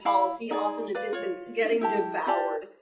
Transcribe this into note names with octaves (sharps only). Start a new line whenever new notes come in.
E4 F5 B5
D#4 G#4 D5
B4 D5 F5
F4 C#5
E4 G4 A5
F4 G4 D5 A5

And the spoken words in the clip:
policy off in the distance, getting devoured